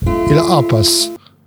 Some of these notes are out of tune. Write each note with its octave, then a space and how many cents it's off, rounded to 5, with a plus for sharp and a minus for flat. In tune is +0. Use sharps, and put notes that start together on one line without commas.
A3 -25 F4 -35